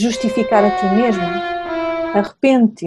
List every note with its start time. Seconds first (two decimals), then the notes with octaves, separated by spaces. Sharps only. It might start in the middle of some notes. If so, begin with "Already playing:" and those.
0.13 C5
0.53 F#4
1.13 F4
1.67 E4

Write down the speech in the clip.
justificar a ti mesma, arrepende-te,